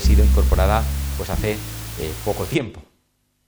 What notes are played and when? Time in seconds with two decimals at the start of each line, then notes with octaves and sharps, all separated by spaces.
0.04 C2 B3
0.52 C#2 C#4
1.33 A1 D#4